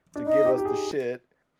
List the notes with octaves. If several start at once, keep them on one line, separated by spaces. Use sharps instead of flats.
D4
D#4 D#5
G4
G4
G#4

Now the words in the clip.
to give us the shit,